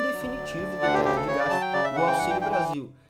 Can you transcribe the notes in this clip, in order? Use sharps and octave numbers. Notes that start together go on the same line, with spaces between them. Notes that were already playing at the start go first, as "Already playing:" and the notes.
Already playing: D5
F#3
D2
D3
D2 F#5
G4
C#3 G4
A4
C#3 C#5
D5
F#3 A5
G5
C#3 D5
E5
E3 F#5
G5
G2 F#5
G5
E3 G5
G5